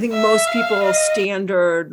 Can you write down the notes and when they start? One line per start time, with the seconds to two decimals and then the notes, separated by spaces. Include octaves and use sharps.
0.12 E5
0.47 F5
0.83 D#5